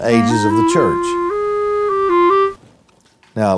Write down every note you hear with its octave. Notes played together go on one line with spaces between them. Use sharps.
A#3
D#4
E4
F4
G#4
G4
F4
G4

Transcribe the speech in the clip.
ages of the church. Now